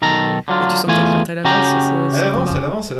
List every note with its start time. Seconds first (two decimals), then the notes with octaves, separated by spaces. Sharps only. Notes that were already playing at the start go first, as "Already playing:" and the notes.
0.02 B1 D#3 A4 A#5
0.48 D3 F#3 F4
0.87 E2 E3 A3 F4 G#5
1.44 C#3 C#4 F#4 G4 G5 A#5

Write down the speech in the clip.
ouais. Et tu sens que ta clientèle avance sur ce, ce Elle avance, elle avance, elle